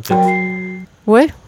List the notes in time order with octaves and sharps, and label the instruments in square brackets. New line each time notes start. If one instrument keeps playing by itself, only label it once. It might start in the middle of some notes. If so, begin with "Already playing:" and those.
[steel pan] F#3 [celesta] F#4 A#4 G5
[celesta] F#4 C7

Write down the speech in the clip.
tête? Ouais,